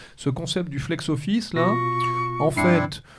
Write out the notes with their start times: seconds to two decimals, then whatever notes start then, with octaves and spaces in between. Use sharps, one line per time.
1.56 B2 F4 C#6 A#6
2.57 G2 C4 D4 E4 C7 C#7